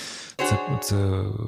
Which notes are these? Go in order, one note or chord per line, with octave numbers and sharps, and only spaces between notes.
D4 F#4 G#4 C5 C#5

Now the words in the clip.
Це це